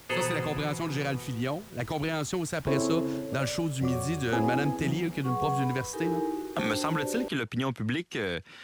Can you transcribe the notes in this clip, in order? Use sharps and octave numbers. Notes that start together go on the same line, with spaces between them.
B2 E3 B3 G#4 A4 C5 A#5
C#3 C4 E4 G#4 A4 C#5
D5
F2 F#4 C#5 D6
B3 C4 E4 G#4 G#5
E3 F#3
F#3 G#4 B4 F#5 C#6
B5
D#4 E4 G4 A4 A#4 G#5
F#4
D4 C5 G5 A5
F#4 G4 B4 D5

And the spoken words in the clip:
Ça, c'est la compréhension de Gérald Filion. La compréhension aussi après ça, dans le show du midi de Mme Tellier, qui est une prof d'université, là. Me semble-t-il que l'opinion publique euh,